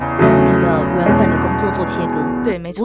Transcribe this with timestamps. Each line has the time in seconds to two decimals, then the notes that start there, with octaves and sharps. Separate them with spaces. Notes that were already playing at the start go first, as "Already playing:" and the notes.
Already playing: E2 C#3
0.19 E2 C#3 F#3 A3
1.06 E2 B2 G#3 C#4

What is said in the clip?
跟你的原本的工作做切割。对，没错。